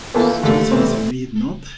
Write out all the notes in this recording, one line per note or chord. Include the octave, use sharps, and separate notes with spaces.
E2 E3 A#3 F4 A4
D3 G3 A3 A#3
C3 E3 G3 C4